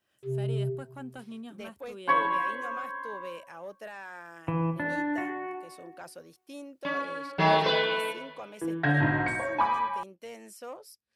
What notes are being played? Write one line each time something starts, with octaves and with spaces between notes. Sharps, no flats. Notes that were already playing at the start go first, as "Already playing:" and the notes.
C3
C5 C#5 B5 C#6
E3
D4
F#4
C#4
D#3 F#3 A3
A3 B4
E3
D3 G6 G#6 A#6
B1 G#2
C#7
C#5
G#5 B5 D6